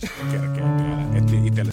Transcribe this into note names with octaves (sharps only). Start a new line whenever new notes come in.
C#3
D3
A2